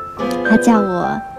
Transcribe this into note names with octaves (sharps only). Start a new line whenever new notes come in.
F3 B3 G#4 B4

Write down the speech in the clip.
他叫我